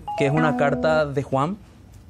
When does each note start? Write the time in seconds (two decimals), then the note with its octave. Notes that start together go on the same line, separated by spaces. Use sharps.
0.08 G#5
0.18 E5
0.27 F#5
0.37 B3 F#5